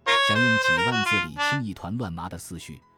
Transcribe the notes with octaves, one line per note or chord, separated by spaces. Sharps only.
F4 A#4 C#5
C5
C5
A#4
F#4
F4
D4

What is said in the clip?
想用几万字理清一团乱麻的思绪，